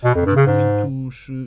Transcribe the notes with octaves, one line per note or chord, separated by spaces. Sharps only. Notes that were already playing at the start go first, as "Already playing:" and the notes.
B2
F2
G2
C#3
G#2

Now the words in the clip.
de, muitos,